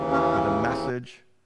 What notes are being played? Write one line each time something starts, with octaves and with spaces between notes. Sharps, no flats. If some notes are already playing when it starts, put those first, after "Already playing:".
Already playing: D#2 C#3 E3
C#4
C#4
C4